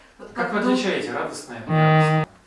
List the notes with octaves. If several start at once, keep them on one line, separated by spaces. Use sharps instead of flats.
D#3